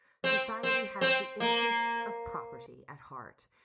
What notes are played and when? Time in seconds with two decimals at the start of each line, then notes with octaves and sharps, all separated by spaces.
0.24 C4
0.63 C4
1.01 C4
1.40 A#3